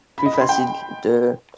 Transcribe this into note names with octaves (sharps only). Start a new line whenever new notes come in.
B5
D#5
B5
C6
G5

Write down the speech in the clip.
plus facile de